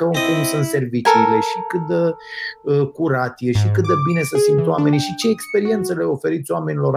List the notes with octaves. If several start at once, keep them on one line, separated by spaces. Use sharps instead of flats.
C4 E4 D#5
A4 A#4 G#5
G#2
D6
D7
G#4
E3
D4
G5
D#6
C#7
F#4